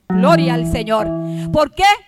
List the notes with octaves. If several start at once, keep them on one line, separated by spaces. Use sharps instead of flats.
F#3
E3
E3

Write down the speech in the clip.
Gloria al Señor. ¿Por qué?